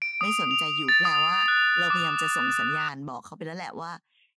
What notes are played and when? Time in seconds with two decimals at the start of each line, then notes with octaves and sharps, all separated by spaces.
0.02 D7
0.21 D#6
0.51 F7
0.89 A6
1.05 D#6
1.48 F#6
1.90 D6